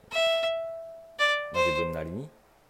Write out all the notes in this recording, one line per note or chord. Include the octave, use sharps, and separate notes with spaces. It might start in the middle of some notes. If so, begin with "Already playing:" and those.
E5
D5
C5